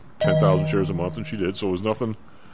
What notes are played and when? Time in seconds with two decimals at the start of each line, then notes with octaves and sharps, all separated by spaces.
0.21 D#3 D#5